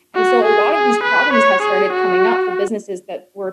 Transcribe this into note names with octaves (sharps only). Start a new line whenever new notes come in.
F#4
G#4
G#4
B4
C#5
G#4
F#4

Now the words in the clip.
And so a lot of these problems have started coming up for businesses that were